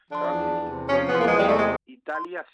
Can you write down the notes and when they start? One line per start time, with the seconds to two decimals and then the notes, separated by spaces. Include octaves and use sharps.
0.10 F3 D4
0.29 E2
0.49 E2
0.68 C3
0.88 F3 C#4
1.08 E2 B3
1.18 A#3
1.28 E2 G#3
1.38 G3
1.47 C3 A3
1.57 G#3